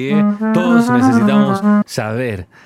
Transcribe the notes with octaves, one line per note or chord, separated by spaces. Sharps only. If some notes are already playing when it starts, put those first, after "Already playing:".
G#3
A3
B3
A#3
B3
C4
A#3
G#3
G#3
G3
G#3